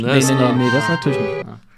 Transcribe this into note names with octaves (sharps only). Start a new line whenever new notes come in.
C#4 A4 D#5
G5 A#5 C6 F6 G6
G4 G#4 B4 C#5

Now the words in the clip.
ne, Nee, ist nee, nee, nee, das Ja. natürlich nicht.